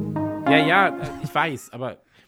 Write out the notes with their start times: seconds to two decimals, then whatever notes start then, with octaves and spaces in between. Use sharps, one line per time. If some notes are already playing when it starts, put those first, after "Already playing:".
Already playing: G#2 D#3 G#3
0.16 D#4
0.46 C#4 F4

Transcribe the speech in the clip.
Ja, ja, äh, ich weiß, aber